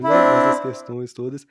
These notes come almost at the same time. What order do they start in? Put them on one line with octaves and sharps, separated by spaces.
E4 D4 C4